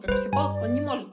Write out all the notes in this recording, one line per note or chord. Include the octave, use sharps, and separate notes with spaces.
G3 B4 C5
G2 G#5 A#5
D5